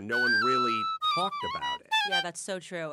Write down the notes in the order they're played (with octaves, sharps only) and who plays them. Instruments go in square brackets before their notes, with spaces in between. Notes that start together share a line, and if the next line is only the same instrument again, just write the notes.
[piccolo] F#6
G6
E6
D#6
D6
D#6
D6
B5
C#6
B5
A5
G#5
G5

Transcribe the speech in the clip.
no one really talked about it. Yeah that's so true.